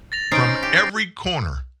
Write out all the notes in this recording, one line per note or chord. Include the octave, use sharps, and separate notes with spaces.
A6 A#6 F7
C#4 D#4 C5 C7 D7
G4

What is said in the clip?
from every corner